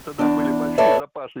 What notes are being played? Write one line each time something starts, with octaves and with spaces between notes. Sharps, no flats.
E2 D4
A4 B4 C#5 D5 E5